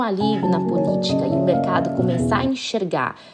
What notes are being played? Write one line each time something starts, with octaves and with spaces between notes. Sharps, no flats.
C#3 G#5
F#3 A5
A#3
C#5
F#3 D5
C#3 D#5
C#3 E5
A#3 F5
C#3 E5
B2
E2